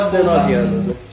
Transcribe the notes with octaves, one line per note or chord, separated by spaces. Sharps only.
E2 G3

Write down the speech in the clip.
despontar. 19 anos, né?